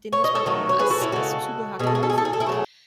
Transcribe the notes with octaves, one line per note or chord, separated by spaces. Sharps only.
C#5
D#5
A4 C#5
D#3 F#3 A3
C#5
G#4 B4
F#4 A4
C#4 E4
C#3 G#3 F#4 A4
B2 G#3 G#4 A4
G#4
A4
G#4
A4
G#4
A4
E4 G#4
F#3 A3